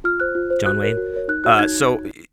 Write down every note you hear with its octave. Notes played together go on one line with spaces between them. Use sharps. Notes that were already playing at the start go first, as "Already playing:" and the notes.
F4 F6
C5 F#6
F4
C5
F#4 F#6
A#4 C#5
F#4
A#4 C#5
D#4 F#6
F#4 C#5 F#6
D#4 G#6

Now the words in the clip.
John Wayne. Uh, so